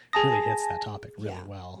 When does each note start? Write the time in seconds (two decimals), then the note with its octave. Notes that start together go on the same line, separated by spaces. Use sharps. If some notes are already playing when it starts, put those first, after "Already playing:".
0.13 G#4 G#5 A5 D#6 A#6